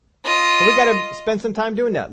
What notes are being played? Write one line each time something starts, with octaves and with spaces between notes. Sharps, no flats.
F4 D#5